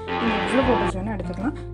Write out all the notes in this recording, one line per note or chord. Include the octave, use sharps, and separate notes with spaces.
F2
F2
G2
G2
F2